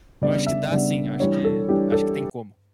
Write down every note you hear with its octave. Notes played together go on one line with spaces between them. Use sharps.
C#3 G3 B3 D4 D5
E5
C#3 G3 B3 D4 D5
E3 G3 D4 C#5
A4
E3 G3 D4 G4
A4